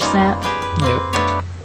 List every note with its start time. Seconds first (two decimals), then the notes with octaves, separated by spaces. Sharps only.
0.01 G3 A#3 B3 C#4 D#4 F4
0.43 G4 G#4 B4 G5
0.62 B4
0.82 A#3 C4 B4
1.13 A3 B3 D4 G4 B4 C#5